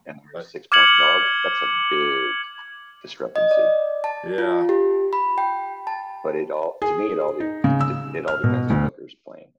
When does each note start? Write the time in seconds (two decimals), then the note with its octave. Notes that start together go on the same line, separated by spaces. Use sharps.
0.72 D6 F6 G#6 C#7 F#7
3.36 D#5
3.51 D5
4.04 A5
4.38 F4
4.69 G4
5.13 B5
5.38 G5
5.87 A5
6.82 G#4
7.40 D#4
7.64 C#3
7.81 E6
8.28 F6
8.44 B2
8.70 D2